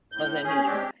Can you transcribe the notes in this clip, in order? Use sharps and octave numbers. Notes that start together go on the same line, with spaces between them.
A2 G6
C#4 G#4
G#3 C4 D4 G4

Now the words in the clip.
mas é mesmo.